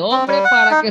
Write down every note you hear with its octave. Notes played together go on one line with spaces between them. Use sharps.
C4
G3
F#5
D#4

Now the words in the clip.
hombre para que